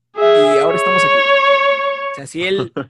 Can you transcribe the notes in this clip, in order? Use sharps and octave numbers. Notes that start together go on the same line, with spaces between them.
G#4 E5
C#5